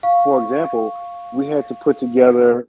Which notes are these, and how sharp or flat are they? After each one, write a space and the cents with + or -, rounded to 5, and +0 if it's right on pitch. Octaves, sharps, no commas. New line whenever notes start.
F5 +0 C#6 +0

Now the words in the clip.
for example, we had to put together,